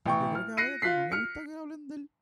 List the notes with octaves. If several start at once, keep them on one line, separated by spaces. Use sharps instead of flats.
A1 G5 C#6
F6
F#6 A#6 C7 C#7 D#7
F4 F#6 B6 C7
F6 C#7